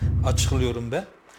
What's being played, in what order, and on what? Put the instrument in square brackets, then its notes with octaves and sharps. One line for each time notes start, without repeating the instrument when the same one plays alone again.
[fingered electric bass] C#2 F#2 B2 B3